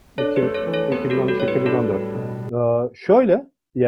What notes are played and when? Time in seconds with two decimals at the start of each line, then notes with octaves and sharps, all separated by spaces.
0.18 D4 A4 C#5
0.36 G4 B4
0.42 A3
0.55 A4 C#5
0.67 E3
0.74 A4 C#5
0.92 B3 G4 B4
1.10 F#4 A4
1.17 G3
1.28 F#4 A4
1.40 A2 C#5
1.48 G4 B4
1.66 D4 F#4 A4
1.91 G3
2.15 B2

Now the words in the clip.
2013-2014. Ee, şöyle